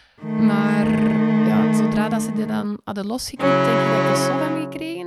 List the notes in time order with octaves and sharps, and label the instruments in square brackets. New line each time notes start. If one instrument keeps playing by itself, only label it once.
[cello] D#3 A3
[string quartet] C#3 F#3 C#4 E4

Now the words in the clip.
Maar ja, zodra dat ze die dan hadden losgeknipt, denk ik dat Christophe hem gekregen